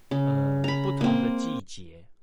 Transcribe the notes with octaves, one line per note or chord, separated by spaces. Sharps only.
C#3
A#5 B5
A#3 C4